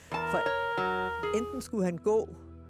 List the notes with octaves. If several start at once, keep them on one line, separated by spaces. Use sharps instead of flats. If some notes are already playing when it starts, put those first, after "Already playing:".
E2 A#4 A5
C#5
F#3
G#4